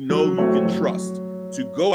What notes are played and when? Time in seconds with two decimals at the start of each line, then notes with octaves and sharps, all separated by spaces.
0.10 F#3
0.37 A3 C4 F#4 C#5
0.65 F#3